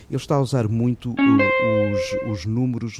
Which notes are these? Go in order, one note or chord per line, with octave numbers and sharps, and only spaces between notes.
C#4
C5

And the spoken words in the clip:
Ele está a usar muito os, os números